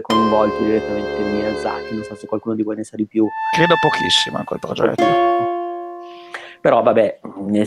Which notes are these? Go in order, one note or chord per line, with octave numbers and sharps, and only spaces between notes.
D2 G#4 C5 C6
A5
F4 C#5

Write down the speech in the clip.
coinvolto direttamente Miyazaki. Non so se qualcuno di voi ne sa di più. Credo pochissimo in quel progetto. Però vabbè, nel